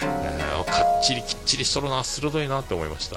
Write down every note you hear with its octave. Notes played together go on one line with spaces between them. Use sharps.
D3 F#3 G3 C4 F4
E4 C#5 D#5 E5
F3 G#3 A#3 F4 G#4 B4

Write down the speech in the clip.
かっちりきっちりしとるな、鋭いなって思いました。